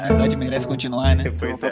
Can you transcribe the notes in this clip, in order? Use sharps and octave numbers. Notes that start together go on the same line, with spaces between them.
E2 A3 A4
B2
E2